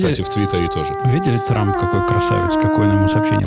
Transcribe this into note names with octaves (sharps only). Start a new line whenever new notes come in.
G4
F4
G4
F4
D#4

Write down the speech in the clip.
кстати, в Твиттере тоже. Видели Трамп какой красавец, какое он ему сообщение